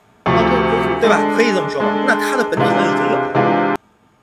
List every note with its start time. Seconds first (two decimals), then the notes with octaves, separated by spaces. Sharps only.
0.26 D2 C3 F3 A3
1.03 G#3 D4 A4
1.80 G#3 D4 A4
2.57 C3 E3 G#3 D4 F4
3.35 C3 E3 G#3 D4 F4